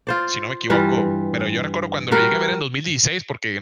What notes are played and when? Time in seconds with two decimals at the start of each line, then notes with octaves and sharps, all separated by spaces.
0.07 F4 C5 D5
0.70 G2 E3 G3 F4
2.11 G3 F#4 A#4